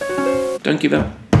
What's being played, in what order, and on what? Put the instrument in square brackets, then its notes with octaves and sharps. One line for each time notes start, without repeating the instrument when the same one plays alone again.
[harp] C#5
F#4
C#4
C5